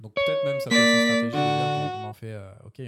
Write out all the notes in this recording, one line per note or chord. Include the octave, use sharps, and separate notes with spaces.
C#5
A#3 D5 B6
D3 D4 F#4